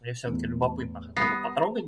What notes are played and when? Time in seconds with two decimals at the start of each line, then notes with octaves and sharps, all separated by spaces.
0.27 E2 A2
1.17 G3 B3 D#6 A#6 C7